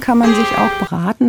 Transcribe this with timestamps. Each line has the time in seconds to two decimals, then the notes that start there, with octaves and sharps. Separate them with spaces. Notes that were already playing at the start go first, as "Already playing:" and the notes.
0.23 C4 G4 G#4